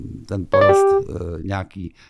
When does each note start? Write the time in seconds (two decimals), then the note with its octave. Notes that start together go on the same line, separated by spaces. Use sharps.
0.54 C#5
0.61 D5
0.69 G4